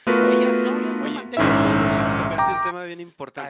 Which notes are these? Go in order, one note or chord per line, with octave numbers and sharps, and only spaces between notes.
A3 B3 F4 F#4 A#4 B4
A#1 G#2 D#3 C#4 E4 E5
G5 A#5 D6